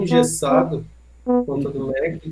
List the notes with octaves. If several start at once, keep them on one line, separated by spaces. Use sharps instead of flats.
B3
C4
B3